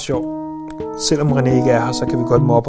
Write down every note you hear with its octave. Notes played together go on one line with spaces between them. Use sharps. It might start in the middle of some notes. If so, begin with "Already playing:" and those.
D#4
A4
B3
D#4
E4
D3